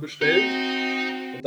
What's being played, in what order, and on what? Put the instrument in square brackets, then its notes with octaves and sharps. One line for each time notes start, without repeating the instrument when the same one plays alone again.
[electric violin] C4 F#4 [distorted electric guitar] D#4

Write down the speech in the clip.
bestellt. Und